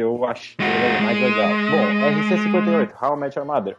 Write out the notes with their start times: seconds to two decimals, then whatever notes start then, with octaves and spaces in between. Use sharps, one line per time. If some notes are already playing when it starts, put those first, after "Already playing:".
0.60 G#3 F#4
0.99 G#3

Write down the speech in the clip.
eu achei mais legal. Bom, RC58, How I Met Your Mother.